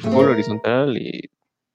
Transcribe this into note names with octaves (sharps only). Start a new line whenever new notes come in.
A3
C4
A#4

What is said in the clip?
Fútbol horizontal y